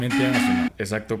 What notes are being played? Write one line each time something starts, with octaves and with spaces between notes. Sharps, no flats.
C#4
B3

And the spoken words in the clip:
Mentira nacional, exacto.